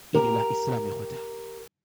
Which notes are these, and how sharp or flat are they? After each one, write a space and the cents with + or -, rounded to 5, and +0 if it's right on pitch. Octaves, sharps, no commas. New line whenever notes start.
G4 +0 A#4 +0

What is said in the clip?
Inilah Islam ikhwata.